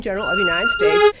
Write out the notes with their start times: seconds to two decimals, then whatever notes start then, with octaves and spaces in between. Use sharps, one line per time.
0.16 F6
0.78 G#4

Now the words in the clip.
General of the United States.